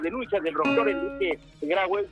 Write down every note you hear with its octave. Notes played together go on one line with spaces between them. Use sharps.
C#4